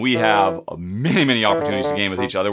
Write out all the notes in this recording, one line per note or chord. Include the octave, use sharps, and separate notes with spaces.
E3
E3
D3
C3
D3
B2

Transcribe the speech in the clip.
We have many, many opportunities to game with each other.